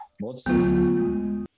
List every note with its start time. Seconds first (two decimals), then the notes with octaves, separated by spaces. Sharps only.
0.46 D2 F#3 A3 B3 F4
1.00 G#3